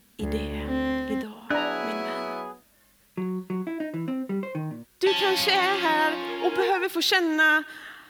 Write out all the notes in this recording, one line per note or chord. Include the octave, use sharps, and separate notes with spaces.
D2
C4
F#3 B3 D4 E4 G#4 A#5 F#6
F#3
F#3
E4
D#4
E3
C4
G3
C5
D#3
A#2
C#4 F4 A5
A#4 G#5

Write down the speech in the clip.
i det idag, min vän. Du kanske är här och behöver få känna